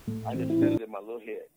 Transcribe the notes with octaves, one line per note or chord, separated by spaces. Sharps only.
A2 A3
E3 C4
E4
A2 D4